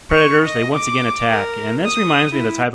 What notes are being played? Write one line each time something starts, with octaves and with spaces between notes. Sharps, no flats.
C#6
D#5
D6
A#4
D#6
E4